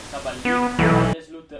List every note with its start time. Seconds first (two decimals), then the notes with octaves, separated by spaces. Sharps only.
0.45 B3
0.79 B1 E3 A4